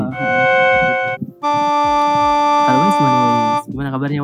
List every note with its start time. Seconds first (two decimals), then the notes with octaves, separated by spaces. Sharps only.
0.16 C5 F#5
1.43 D4 D6